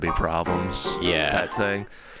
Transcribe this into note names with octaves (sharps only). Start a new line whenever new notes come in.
C#5 G5 A#5 C6 C#6 D#6
C#2 C#3 A#4 C5 B5
C#2 F#3 G4 A#4 C6
A#3 D4 D#4 G4 A4
F#4 A5 C6